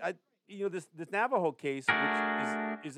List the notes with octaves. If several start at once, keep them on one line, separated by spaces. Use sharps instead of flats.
A3 D4 F#4 G#4 A#4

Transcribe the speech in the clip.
I you know this this Navajo case, which is is